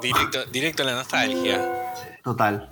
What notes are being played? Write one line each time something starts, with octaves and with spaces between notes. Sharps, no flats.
C4
C5
F4
B4
F#5